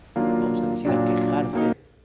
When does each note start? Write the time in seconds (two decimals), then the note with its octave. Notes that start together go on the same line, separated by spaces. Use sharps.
0.16 D#3 F#3 A#3 D4 F4
0.85 A#2 F#3 D4
1.53 F#3 A#3 D#4